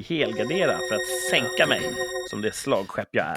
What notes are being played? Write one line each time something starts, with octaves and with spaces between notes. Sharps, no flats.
F#4 C5 A#6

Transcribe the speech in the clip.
helgardera för att sänka mig som det slagskepp jag är.